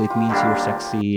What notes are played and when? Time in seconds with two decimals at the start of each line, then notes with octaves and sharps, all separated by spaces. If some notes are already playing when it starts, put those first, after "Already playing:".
Already playing: G4 A#4 C5
0.10 F4
0.29 D#2 D3 G3 A#3 D4 G4